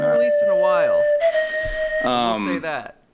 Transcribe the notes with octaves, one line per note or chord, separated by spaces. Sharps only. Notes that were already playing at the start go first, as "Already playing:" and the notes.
Already playing: D5
E5
D#5